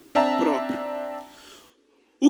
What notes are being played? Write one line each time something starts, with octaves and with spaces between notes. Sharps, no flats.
C4 D4 E5 A5 A#5